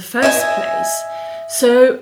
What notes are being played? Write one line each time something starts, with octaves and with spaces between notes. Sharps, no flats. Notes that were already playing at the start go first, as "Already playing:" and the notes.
D#5 E5 G5 G#5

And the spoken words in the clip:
first place. So